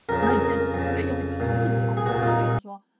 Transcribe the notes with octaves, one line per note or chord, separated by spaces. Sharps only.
F2 C#3 A#4
G#4
A#4
F2 C#3
C2 A#2
G#4
C2 A#2 F#4
F4
D#4